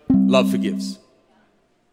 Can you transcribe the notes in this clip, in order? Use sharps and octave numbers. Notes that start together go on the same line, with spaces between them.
G3 C4